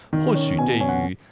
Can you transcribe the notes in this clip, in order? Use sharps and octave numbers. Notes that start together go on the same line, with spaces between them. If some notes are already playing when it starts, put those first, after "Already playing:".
D#3
C#4
B2 G#5
C#4 G#5
F#5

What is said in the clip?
或许对于